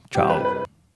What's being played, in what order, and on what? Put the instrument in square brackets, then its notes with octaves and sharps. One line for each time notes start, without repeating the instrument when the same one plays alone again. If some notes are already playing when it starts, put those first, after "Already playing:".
[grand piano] C3 G3 C4 E4 [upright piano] G4
[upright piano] B4
B4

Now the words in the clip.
čau.